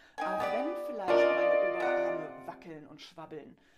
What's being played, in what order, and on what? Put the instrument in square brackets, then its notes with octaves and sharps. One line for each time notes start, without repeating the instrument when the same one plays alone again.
[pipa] D#4 G5 G#5
B3 G4 D5
[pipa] C#4 D4 A#4 [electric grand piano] F4 D5 D#5
[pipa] C3 F#5